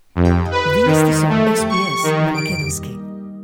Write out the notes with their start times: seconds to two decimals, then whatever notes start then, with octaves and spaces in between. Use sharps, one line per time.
0.16 F2
0.51 B4
0.85 D#3
1.29 A3
1.69 C#6
2.03 D#3
2.34 D7